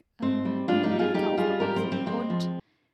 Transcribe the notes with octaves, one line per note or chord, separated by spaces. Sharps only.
G#2 C4
G3
G#2 D4 F4
D#4 G4
G3
F4 G#4
G#2 D#4 G4
G3 F4 G#4
G#2 G4 A#4
C4
G3
C4
G#3 C4
F3